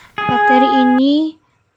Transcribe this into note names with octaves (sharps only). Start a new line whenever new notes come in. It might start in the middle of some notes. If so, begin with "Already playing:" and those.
G#4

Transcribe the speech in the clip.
Bakteri ini